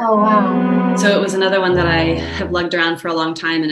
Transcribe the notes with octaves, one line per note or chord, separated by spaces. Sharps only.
F#3 G#3 B3 C4
E2 C#3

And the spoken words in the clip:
Oh wow. so it was another one that I have lugged around for a long time and